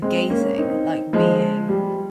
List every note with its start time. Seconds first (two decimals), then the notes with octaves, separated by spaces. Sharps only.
0.02 G#3 C4
0.30 A#3 C#4
0.58 C4 D#4
1.13 F3 G#3
1.69 G3